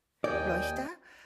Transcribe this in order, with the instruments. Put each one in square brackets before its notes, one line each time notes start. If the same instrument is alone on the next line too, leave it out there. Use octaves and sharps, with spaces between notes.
[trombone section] D#2 [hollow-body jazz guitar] D5 [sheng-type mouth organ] D#5 G5 G#5